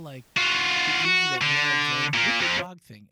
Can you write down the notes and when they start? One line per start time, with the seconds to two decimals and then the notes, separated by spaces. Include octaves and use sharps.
0.37 F4 F#4
1.05 F#4
1.41 D3
2.14 A#2 A#3
2.40 F2 F3